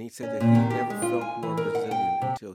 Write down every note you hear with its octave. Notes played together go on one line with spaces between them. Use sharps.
C#4
A#2
D#3
G4
G#3
F4
G#5
E3
A#4
F#5
G5
C3